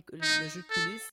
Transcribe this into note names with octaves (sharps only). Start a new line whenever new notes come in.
D#4
A4